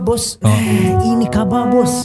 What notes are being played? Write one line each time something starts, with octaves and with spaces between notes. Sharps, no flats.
F#4
B2
B3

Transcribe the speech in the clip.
bos? Eh, ini kabar bos.